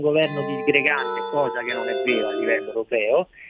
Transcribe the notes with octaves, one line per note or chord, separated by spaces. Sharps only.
G3 A4 D#5 C6
F#4 A#4 A5 B5 E6
F#4 G4 C5 E5 F5
D#4 F#4 G4 D#5 E5